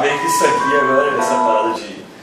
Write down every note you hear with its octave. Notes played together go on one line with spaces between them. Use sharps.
B5 A#6
C6 C#6 G6
B3 B4 E5 F5 A5 B5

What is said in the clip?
bem que isso aqui agora, essa parada de